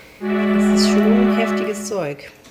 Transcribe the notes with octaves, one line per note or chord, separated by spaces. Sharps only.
G#3 F#4 D5 E5